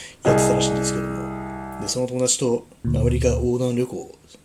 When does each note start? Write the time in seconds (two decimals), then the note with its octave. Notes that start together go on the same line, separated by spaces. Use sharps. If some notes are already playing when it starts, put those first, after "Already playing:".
0.25 C2 G#4 D#5
2.85 D2 A#2